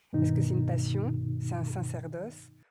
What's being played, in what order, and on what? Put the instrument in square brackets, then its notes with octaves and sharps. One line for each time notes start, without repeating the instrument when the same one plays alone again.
[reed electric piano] G2 B2 D#3 D#4